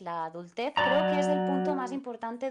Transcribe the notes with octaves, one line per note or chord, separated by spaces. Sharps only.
F#3 D5 A#5